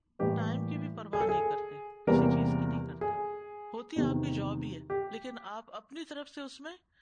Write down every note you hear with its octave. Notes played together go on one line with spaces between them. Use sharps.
A2 E3 G3 A#3 G4
G#4
A4
G#4
E2 C3 E3 G3 A#3 A#4
G#4
E2 C3 D#3
G4